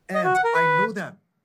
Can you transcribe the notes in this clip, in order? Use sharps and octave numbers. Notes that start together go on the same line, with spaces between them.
D#5
F#4
F#5
A#4
B4